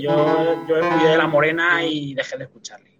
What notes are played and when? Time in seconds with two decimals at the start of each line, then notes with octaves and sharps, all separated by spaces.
0.08 E3
0.17 D3
0.26 E3
0.82 F3
0.90 E3
1.72 D3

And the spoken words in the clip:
Yo, yo fui de la morena y dejé de escucharle.